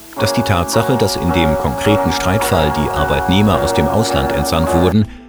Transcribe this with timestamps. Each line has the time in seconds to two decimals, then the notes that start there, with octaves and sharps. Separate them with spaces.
0.16 C#3 A#3 F#4 C#5
0.72 C#3 A#3 F#4 C#5
1.29 F#3 A#3 C#4
1.84 F#3 A#3 C#4
2.40 C#3 F#3 A#3 F#4
2.96 C#3 F#3 A#3 F#4
3.52 A#2 F#3 A#3
4.08 A#2 F#3 A#3
4.64 A#2 G#3 F#4 C#5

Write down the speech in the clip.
dass die Tatsache, dass in dem konkreten Streitfall die Arbeitnehmer aus dem Ausland entsandt wurden,